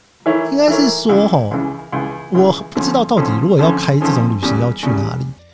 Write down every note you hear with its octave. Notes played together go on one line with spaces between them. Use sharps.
E3 A3 E4 A#4 C#5
E3 A3 E4 A#4 C#5
C#2 C#3 E3
C#2 C#3 E3
C#2 C#3 E3
C#2 C#3 E3
F2 D3 F3 C#4
F2 D3 F3 C#4
F2 D3 F3 C#4
F2 D3 F3 C#4
E2 C#3 G3
E2 C#3 G3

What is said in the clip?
应该是说哈，我不知道到底如果要开这种旅行要去哪里，